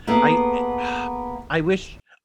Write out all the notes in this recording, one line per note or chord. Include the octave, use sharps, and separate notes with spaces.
A#3 B3 G#4 A4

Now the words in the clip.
I eh, I wish